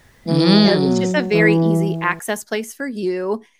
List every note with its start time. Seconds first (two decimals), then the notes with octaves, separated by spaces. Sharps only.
0.27 E3
0.63 F#3
1.34 E3